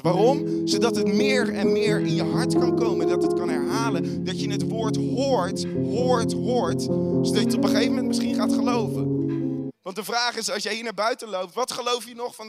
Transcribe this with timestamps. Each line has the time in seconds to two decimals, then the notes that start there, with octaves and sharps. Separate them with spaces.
0.04 E3
0.27 G#3
0.49 E4
0.72 G#3
0.96 G#3
1.19 G#3
1.41 G#3
1.64 G#3
1.87 E3
2.09 E3
2.32 E3
2.55 F4
2.78 F4
3.01 F4
3.23 F4
3.46 C4
3.70 C#3
3.92 F3
4.14 F3
4.38 C#3
4.60 F3
4.83 C#3
5.06 C4
5.29 F3
5.52 F3
5.75 C3
5.98 F3
6.20 C3
6.43 A#3
6.66 C3
6.89 F3
7.12 C3
7.35 A#3
7.57 C#4
7.80 A#3
8.03 A#3
8.26 C#4
8.48 C#4
8.72 C#3
8.94 C#3
9.17 E4
9.40 C4